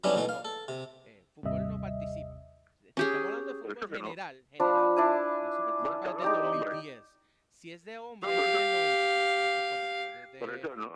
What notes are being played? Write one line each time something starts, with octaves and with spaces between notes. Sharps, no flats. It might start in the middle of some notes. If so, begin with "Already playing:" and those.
F#3 G3 B3 C#4 D4 E4
B2 E3 A3 D#4
F5
A4
C3
G#1 D#2 C3 G3 D#5 E5
C#4 G4 G#4
F3 D4 B5
D4 E4 G#5
D#4 G4 D5
G4 F5